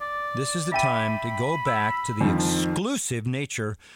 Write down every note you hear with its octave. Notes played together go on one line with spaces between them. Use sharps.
D5
E5 G5 B5 D#7
E6
F2 D#3 F3